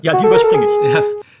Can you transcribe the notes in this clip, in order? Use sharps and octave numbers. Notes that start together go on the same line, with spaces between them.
F#4
A4
A#4
A4
G#4